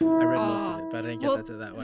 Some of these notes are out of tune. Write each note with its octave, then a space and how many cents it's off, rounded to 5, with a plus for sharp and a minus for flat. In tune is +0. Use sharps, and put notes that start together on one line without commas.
E4 -25